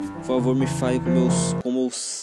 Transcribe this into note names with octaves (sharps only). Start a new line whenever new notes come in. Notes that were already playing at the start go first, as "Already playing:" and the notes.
Already playing: G2
E3
C#3
E2
E2
F3
F#1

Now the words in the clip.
por favor me fale como eu, como eu,